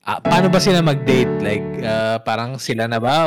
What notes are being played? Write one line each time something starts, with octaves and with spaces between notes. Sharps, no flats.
D3 F#3 A3 E5 G#5
D3 F#3 A3